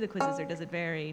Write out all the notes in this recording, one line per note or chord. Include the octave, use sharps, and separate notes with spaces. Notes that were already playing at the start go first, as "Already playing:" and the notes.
C#4